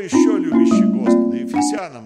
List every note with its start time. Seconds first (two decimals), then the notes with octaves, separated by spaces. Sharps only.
0.12 C4 C#4 D#4 F4
0.52 A#3 C#4 E4 F4
0.71 G3 A3
1.06 A#3 C4 F4 D5
1.54 D4 F#5 G#5